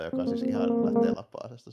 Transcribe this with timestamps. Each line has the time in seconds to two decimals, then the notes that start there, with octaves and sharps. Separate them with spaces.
0.13 C4
0.27 A#3
0.41 C4
0.55 A#3
0.70 A#3
0.83 G#3
0.96 A#3